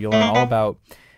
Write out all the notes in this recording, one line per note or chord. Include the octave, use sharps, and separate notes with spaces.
A3
A#3
B3